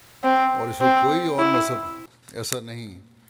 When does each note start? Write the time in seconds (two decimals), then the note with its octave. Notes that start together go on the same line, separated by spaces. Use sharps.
0.24 C4
0.81 C4
1.39 E4